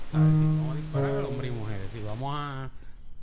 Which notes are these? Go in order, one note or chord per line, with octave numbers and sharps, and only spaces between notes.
D#3
C#3